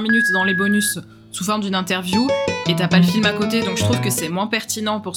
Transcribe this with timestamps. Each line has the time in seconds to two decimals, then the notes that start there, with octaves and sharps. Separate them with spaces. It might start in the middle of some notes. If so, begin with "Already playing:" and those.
0.09 G#6
2.13 A5
2.29 C#5
2.48 B4
2.66 E3
2.91 F3
3.08 B4
3.23 G#3
3.42 A3
3.62 A#4
3.80 G#2
3.93 B2
4.18 B4